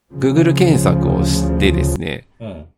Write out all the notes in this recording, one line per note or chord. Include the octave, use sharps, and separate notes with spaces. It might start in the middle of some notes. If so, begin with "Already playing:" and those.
D2 C#3 F3